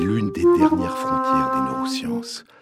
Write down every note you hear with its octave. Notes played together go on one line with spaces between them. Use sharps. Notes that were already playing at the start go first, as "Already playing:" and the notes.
Already playing: G4
F4
D#4
D#4
C4
A#3